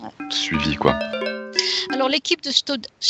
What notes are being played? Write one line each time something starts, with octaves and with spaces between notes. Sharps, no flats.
D4
A3
A3 E5
D5
C5
G4 D5
F#4
D4